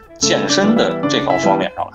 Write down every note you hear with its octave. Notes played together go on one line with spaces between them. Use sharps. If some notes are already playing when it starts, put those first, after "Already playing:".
C#3 A3 A4
D4 D5
E3 G3 B3
E4 E5
C#3 D4 D5
E4 E5
E3 G3 B3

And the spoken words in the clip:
健身的这条方面上来。